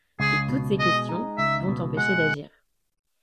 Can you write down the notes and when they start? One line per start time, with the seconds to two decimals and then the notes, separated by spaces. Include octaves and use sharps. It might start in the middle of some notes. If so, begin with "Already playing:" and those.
0.20 C#2 G#4
0.49 B2
0.79 G#3 D#5
1.09 D#4
1.38 C#2 E5
1.68 B2
1.97 G#3 F#5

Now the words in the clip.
Et toutes ces questions vont t'empêcher d'agir.